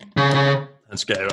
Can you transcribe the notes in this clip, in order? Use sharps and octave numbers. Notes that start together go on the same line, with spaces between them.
C#3
C#3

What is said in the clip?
Han skal,